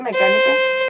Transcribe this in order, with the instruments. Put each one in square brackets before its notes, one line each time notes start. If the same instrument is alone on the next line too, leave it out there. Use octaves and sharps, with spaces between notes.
[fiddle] C5